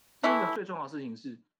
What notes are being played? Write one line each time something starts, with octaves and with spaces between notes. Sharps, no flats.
E3 A3 E4